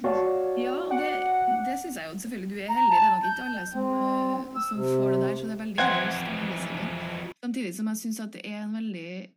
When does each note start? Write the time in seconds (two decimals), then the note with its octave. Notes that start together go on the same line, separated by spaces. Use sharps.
0.04 F#4 C#5 D5 F5 A5
0.91 F#5 D6
2.70 A#5
2.90 A5
3.24 G6
3.74 C4
4.56 E6
4.75 C3
5.78 F2 E3 C4 F#5 G#6